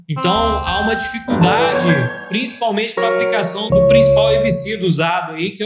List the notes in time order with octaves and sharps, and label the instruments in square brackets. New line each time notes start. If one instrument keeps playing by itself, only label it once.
[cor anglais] C4
[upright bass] D2
[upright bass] E2 [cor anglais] G5
[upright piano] F1 G2 [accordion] B2
[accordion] D3 [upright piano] A5
[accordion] E3
[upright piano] G1 [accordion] C#5
[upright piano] G6 G#6
[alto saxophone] F#3 [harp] A#4 C#5
[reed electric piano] C#2 C#5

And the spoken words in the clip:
Então, há uma dificuldade, principalmente para a aplicação do principal herbicida usado aí, que é